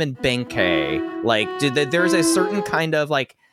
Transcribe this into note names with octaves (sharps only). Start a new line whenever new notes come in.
B3
E4 F#4
F#4
E4 C5
G#4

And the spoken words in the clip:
and Benkei, like there's a certain kind of like